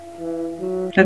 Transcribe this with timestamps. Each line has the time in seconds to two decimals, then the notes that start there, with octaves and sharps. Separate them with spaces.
0.20 E3
0.59 F#3